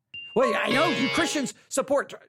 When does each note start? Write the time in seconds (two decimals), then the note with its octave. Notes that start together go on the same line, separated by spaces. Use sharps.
0.14 F7
0.41 D5 C6 C#6
0.71 G#4 A#4 C#5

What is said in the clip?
Well, I know you Christians support.